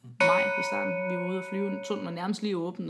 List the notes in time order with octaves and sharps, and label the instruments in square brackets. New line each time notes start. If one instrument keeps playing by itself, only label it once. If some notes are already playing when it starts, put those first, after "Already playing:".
[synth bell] C#5 A#5 B5 F#6 C#7 D#7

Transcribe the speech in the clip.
Maj i starten. Vi var ude at flyve. Tunnelen var nærmest lige åbnet.